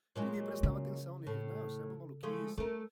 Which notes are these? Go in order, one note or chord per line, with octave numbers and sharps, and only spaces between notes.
A#2 F#3 G#3
C#3
A2
F3 G#3 A3
A3 C#4 A#4